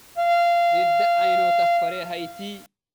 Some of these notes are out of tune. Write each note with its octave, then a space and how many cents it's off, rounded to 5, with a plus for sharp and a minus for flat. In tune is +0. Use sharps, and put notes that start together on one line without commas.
F5 -20